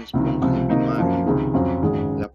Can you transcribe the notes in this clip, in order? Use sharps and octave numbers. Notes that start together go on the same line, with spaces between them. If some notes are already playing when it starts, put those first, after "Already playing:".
C#2 C3 D#3
C#2 C3 F3
C3 D#3 A#3 D#4
F#2 F3 A#3 F4
C#2 C3 D#3 G#3
F2 C3 F#3 C#4 F4
G#1 F#2 C#3 G#3